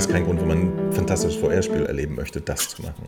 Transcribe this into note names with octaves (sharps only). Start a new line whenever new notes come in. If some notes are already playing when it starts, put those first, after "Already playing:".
Already playing: G3
E3
G3
G3
A3
A3
A3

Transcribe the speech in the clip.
jetzt keinen Grund, wenn man ein fantastisches VR-Spiel erleben möchte, das zu machen.